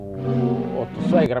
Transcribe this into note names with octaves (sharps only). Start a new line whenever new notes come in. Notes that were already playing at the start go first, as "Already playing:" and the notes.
C3 A#3 B3 G4
F#3
C#3 F3 G3 A#3 B3 D#4